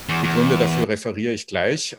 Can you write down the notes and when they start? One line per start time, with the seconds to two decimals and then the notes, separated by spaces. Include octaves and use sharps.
0.09 E2
0.24 E2